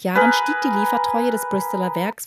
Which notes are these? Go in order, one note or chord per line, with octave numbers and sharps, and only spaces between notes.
G#4 A#4 B4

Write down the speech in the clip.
Jahren stieg die Liefertreue des Bristoler Werks